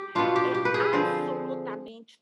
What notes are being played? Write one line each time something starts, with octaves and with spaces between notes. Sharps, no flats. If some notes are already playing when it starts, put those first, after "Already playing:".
Already playing: G4
B2 B3 D4 F4
G4
G4
B4
G#4
D3 F3 C4 C5